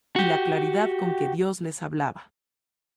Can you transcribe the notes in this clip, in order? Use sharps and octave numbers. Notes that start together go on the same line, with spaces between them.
F#4 G4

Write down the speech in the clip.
y la claridad con que Dios les hablaba.